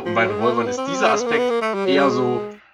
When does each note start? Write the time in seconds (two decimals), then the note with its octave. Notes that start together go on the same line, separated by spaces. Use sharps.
0.06 F3
0.17 F#3
0.30 G#3
0.41 A3
0.54 A#3
0.66 B3
0.77 C4
0.87 C#4
0.95 C4
1.04 A3
1.14 G#3
1.20 B3
1.26 A#3
1.38 B3
1.50 A#3
1.62 A3
1.74 G3
1.86 F#3
1.98 G3
2.10 G#3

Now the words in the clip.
Und bei Revolvern ist dieser Aspekt eher so,